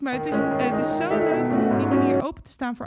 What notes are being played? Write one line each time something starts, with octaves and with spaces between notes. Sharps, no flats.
D#3
G#3 C#4
D#3
G#3 D#4
D#3
G#3 D#4 A4 E5
B2
A3 C#4 F#4
G#2
F#3 C#4 F#4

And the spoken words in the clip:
Maar het is, het is zo leuk om op die manier open te staan voor